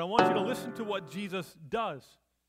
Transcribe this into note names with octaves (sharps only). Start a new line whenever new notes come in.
C3 F3 F#3 A3 D4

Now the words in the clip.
I want you to listen to what Jesus does.